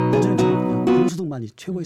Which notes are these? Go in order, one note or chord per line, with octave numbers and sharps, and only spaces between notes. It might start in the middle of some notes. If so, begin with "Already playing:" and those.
Already playing: B2 F#3 B3 D#4
G#4
B2 F#3 B3 D#4 F#4
F#3 B3 F4 F#4